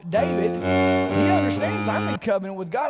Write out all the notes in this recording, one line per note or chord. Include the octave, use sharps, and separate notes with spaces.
F2
F#2
G2
G#2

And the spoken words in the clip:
David, he understands I'm in covenant with God.